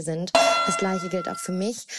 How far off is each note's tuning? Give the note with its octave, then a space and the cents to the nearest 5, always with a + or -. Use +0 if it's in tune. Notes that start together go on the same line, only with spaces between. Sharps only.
F5 -40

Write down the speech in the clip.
sind. Das gleiche gilt auch für mich.